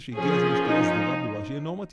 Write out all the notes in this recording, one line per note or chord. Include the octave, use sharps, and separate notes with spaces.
F3 A#3 C#4 G#4
D#4